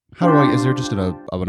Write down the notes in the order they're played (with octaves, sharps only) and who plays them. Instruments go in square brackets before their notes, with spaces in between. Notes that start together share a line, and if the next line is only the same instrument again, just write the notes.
[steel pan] D4 F4 G4 C5